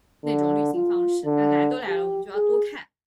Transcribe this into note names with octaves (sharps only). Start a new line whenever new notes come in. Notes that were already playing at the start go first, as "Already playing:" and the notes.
D3
F4
D3
G4
G#4